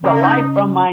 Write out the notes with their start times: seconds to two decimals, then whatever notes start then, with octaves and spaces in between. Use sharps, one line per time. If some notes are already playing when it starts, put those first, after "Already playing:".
0.03 C#3 A#3
0.23 D#4
0.29 C#3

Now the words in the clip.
the life from my